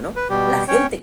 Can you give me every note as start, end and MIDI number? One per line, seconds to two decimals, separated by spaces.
0.16 0.28 71
0.30 0.64 47
0.30 0.64 55
0.30 0.64 67
0.68 0.87 61
0.68 0.87 73
0.68 0.87 79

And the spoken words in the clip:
¿no? La gente